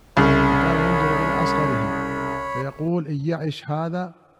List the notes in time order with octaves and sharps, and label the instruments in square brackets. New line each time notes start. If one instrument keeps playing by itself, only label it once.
[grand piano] C2 C#3 [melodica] C#5 B5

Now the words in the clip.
فكان ينظر إلى أصغرهم فيقول إن يعش هذا